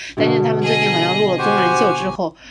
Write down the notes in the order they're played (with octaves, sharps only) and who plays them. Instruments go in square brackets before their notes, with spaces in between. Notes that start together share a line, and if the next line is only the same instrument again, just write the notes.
[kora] B2 D3 G#3
[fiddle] G#4 D#5
[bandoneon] F#4 G4 C5 [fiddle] G#5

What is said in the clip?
但是他们最近好像录了综人秀之后，